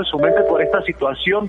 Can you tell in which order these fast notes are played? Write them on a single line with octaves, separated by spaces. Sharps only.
D5 G4 E5 A4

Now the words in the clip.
en su mente por esta situación,